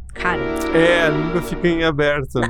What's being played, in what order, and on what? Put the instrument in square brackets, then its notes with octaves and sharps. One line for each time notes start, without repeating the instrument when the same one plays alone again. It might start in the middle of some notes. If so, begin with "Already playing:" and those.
[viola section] A#3 D4 E4 F#4 G4 A#4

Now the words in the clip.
Cara. É, a língua fica em aberto, né?